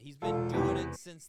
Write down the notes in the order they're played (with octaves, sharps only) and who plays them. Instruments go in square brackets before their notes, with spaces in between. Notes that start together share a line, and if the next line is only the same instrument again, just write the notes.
[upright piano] E1 F4 A4
E2 C3 G4 B4